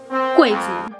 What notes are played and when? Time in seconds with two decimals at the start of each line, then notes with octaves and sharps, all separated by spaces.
0.11 C4
0.50 F2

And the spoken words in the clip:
贵族